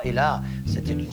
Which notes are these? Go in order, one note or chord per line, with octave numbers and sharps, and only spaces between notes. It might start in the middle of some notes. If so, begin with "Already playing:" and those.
C2
C#2 G2 A#2 D#3
E2 B2 D3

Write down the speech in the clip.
Et là, c'était une